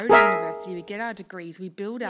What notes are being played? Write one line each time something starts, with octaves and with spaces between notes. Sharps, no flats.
G#4 A#4 E5